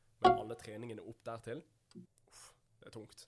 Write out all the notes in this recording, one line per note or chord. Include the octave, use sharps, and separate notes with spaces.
F#4 F5